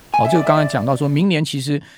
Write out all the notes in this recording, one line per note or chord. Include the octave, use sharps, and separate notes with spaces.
G#5
E5
D5
E5
D5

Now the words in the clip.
哦，这个刚才讲到说明年其实